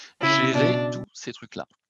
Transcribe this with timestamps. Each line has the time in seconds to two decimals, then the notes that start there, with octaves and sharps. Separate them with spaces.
0.22 C#3 E4
0.55 B2 D4